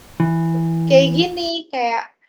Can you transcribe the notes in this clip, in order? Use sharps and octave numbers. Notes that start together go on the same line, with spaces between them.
E3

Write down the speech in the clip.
kayak gini kayak